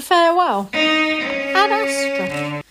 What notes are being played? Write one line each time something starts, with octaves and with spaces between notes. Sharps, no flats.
D#4
C#4
D3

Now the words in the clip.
Farewell. Ad Astra.